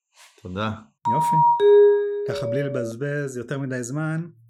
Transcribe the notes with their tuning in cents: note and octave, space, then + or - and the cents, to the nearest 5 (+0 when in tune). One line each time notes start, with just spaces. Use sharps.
A#5 +30
G#4 -20
C#5 +45